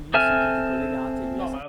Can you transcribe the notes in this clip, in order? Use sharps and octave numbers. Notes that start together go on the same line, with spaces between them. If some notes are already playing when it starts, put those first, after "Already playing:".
C4 A4 E5 G#5 F6